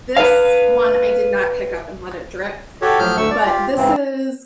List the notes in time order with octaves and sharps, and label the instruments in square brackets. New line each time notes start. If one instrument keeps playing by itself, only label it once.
[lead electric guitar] B4 F5
[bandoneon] F#4 G4 A4 C#5
A2 F3 F#3 F6 G6
D2 A3 C#6 E6
D5
F4 G4
G#2 C#3 E3 C4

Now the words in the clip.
this one I did not pick up and let it drip, but this is